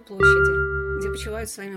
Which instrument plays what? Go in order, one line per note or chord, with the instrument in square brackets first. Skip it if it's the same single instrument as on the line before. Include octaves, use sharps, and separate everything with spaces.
[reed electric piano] C#2 F6 [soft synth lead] G4